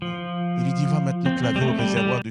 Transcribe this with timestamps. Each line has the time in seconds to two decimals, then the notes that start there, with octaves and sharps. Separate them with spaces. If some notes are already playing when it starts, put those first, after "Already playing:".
0.02 F3
1.26 C4
1.44 C4
1.56 G3
1.61 A3
1.79 G3
1.97 G3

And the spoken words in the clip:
boue. Il lui dit, va maintenant te laver au réservoir de